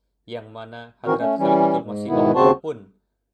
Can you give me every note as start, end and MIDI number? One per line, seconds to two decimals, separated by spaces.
1.06 1.14 51
1.06 1.14 52
1.06 1.14 60
1.06 1.14 66
1.06 1.14 70
1.19 1.35 57
1.19 1.35 61
1.38 1.78 52
1.38 1.78 55
1.38 1.78 61
1.80 2.07 44
2.08 2.32 44
2.08 2.32 47
2.08 2.32 51
2.08 2.32 59
2.08 2.32 64
2.35 2.51 39
2.35 2.51 49
2.35 2.51 60
2.35 2.51 66
2.35 2.51 72
2.35 2.51 81